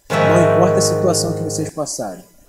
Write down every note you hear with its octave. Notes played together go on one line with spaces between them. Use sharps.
G#2 D#3 F3 F#4 E5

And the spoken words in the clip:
Não importa a situação que vocês passarem,